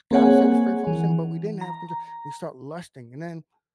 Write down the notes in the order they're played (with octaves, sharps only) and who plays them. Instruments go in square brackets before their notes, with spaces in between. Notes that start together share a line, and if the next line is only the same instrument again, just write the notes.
[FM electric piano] A#3 C4 G#4 C#5 F#5 G#5
E3
A#5